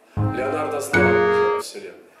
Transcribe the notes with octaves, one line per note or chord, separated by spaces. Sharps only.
G#2 C4
F#2 A#2 A#3 F4 G#4 F#6 C#7